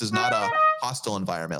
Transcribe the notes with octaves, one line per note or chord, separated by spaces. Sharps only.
F#4
F#5
E5
A#4
D#5